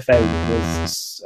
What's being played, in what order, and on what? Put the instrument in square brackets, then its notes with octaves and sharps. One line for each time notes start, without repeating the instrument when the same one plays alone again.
[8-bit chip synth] E2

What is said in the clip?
found was